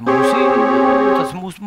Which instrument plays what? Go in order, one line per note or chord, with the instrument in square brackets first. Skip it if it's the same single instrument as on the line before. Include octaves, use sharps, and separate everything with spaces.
[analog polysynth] C4 G4 G#4 C#5